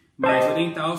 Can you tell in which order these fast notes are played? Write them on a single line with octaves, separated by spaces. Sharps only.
C5 A5 D#5 G4